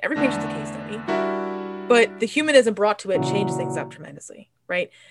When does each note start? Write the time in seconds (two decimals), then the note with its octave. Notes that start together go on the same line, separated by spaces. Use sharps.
0.15 E2 D3 A3 D4 A#6
1.08 G3 D4 E4 F#4 A#4 E5
3.15 A#2 C#3 E3 F#3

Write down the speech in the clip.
Every patient's a case study, but the humanism brought to it changes things up tremendously, right?